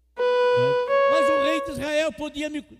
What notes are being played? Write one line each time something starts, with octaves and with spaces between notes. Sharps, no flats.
B4
C#5